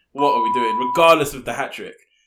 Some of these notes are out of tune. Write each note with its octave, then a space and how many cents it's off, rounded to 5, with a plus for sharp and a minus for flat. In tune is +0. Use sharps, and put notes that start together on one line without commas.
B5 +0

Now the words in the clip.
What are we doing? Regardless of the hat trick,